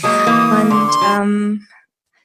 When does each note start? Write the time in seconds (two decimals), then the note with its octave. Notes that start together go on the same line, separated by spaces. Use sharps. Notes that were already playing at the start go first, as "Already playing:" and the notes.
0.03 F#3 G#3 A#3 D#6
0.27 E3 A#3
0.70 D3 C6
0.87 C6
1.01 F#3